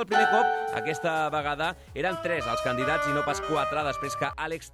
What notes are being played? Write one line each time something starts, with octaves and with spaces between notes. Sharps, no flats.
A4 F#5 G5
E4
D#5
D4
G3
D#5
D5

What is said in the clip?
del primer cop, aquesta vegada eren 3 els candidats i no pas 4 després que Àlex